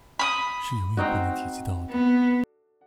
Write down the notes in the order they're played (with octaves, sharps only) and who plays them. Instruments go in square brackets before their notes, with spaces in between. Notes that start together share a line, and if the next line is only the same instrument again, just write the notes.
[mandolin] B5 D#6
[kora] C4 D#4 F#4
[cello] B3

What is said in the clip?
是永远不能提及到的。